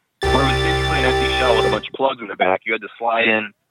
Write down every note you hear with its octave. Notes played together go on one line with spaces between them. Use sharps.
C2 G4 A6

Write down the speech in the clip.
where it was basically an empty shell with a bunch of plugs in the back. You had to slide in